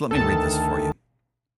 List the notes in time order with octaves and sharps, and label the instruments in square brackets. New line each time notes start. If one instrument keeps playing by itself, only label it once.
[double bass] D2 D#3 [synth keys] A4 A5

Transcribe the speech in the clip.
Let me read this for you.